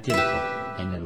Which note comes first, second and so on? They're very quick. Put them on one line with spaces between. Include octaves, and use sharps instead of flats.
E5 B4 G4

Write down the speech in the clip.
tiempo, en el